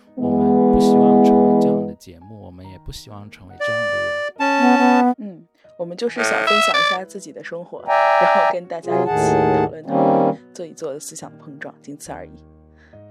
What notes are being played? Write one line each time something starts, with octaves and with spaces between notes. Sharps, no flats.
E3 G#3 B3
D5
C#4 A5
B3
B3
A2
E5
D5
D5 E5 G5 G#5 A#5
C3 F#3 F4 G#4
D#2 A2 D#3 G#4 F#5 A5
D#3 G3 A#3 C4 C#4